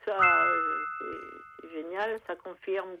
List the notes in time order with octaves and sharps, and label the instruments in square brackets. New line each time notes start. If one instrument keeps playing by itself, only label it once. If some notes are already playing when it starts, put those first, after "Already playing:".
[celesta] D#6 E6 F#6 C7 E7